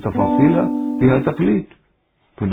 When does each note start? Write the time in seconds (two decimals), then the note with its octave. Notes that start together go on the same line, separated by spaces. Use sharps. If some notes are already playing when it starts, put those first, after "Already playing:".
0.15 B3 D4